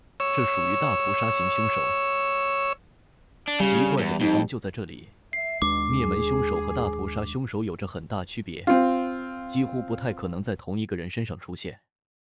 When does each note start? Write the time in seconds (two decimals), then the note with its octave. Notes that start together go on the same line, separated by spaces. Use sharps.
0.20 C#5 E6
3.48 D4
3.60 C#3 G3
3.98 E2
4.21 F2 D#4
5.33 E5 C7
5.62 D#2 B2 G#3 D4 D6
5.91 G#4
8.67 C4 F4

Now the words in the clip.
这属于大屠杀型凶手。奇怪的地方就在这里。灭门凶手和大屠杀凶手有着很大区别，几乎不太可能在同一个人身上出现。